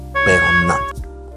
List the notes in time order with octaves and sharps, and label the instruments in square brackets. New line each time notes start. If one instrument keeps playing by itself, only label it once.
[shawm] C#5